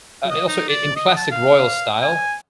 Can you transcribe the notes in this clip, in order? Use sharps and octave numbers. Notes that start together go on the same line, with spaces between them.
D#5
D#4
D5
D#5
A5
F5
G#5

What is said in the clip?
Uh, it also, in in classic royal style,